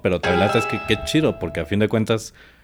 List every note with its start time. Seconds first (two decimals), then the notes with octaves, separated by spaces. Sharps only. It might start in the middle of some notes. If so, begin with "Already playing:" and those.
0.23 G3 G#4 G#5
0.49 E5